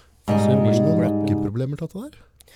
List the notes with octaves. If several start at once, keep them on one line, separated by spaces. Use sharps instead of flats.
G#2 G3 D#4